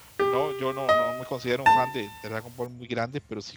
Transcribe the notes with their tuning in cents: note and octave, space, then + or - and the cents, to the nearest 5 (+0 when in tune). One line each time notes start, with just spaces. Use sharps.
G4 +20
D#5 +20
A5 +25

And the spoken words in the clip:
no yo no, no me considero un fan de, Dragon Ball muy grande, pero sí